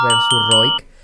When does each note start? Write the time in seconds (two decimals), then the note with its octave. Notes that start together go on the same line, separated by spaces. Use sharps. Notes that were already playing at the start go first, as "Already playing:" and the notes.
Already playing: A#5 D6 F6
0.10 F#7
0.31 G7
0.51 F#7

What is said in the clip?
ver su ROIC,